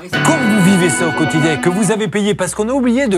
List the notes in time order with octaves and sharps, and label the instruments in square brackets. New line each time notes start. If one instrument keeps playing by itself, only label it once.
[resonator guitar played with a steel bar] A2 D3 F#3 [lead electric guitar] B3 [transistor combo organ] F#5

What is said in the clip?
Quand vous vivez ça au quotidien, que vous avez payé, parce qu'on a oublié de